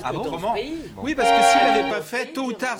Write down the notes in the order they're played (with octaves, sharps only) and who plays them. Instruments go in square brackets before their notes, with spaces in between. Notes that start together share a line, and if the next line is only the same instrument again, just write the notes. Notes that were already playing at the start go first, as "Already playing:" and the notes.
[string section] C#4 A#4 G5 [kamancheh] F5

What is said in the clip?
Ah bon. Oui, parce que s'il Pas dans pas fait, pays, tôt ou tard, Jérôme.